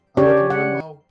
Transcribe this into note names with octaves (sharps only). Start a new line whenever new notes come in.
C#3 C#4 D4 G4 C#5 D5
F#5